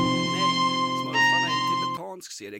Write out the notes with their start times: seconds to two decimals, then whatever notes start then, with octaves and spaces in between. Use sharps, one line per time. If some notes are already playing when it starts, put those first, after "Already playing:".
Already playing: C3 F3 C4 D#4 C6
1.14 A#5
1.49 C6